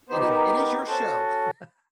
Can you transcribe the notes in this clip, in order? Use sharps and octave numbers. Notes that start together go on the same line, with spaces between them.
B3 D#4 G4 C5
A#4
A#4
B4
C#4 F#4 A4 C5